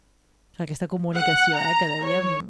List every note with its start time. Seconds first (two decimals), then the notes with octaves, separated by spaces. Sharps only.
1.14 F#5
1.54 A#5
2.01 C#5